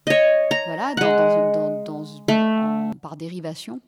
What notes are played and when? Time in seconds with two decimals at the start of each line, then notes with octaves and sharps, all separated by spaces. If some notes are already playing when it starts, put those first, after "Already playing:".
0.07 C#5 D#5
0.51 A#5
0.97 G#3 F#5
2.28 A3